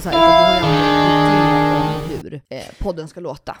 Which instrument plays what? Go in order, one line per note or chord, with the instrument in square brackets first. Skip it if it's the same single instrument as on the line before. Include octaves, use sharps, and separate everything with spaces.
[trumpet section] E4 [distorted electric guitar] F5
[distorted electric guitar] D#3 [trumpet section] D4 G#4